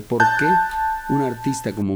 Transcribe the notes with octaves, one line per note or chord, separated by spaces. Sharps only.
A5 F#6 G6